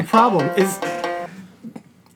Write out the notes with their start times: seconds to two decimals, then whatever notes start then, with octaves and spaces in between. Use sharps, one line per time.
0.13 A3
0.18 G3
0.39 F3
0.60 G3
0.82 F3
1.04 F3